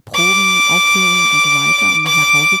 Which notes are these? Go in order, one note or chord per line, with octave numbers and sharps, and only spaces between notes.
D6
D6